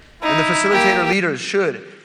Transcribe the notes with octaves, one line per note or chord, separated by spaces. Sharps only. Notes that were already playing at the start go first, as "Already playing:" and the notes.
D#4 E4
A#3 G4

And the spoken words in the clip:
And the facilitator leaders should